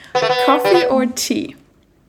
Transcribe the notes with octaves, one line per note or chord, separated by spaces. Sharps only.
B3
A3
B3
G3
B3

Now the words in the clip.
Coffee or tea?